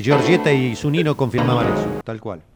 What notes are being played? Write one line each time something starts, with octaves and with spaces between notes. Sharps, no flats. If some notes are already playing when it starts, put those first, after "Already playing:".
A3 C4 D4 F#4 A4 B4
B2 D3 A#3 D#4 B4 A#5
C2 D#3 F#3 G#3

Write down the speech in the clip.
Giorgietta y Zunino confirmaban eso, tal cual.